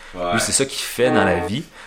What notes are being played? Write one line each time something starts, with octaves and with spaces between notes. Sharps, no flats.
D#3 D#4 F#4 A4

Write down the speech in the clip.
Lui, c'est ça qu'il fait dans la vie.